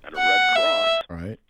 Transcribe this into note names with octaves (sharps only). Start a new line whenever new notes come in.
F#5
E5